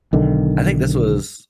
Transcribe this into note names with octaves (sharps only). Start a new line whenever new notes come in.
B1 D3 D#3